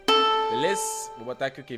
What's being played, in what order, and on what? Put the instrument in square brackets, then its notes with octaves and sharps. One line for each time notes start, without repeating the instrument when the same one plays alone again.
[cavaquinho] A4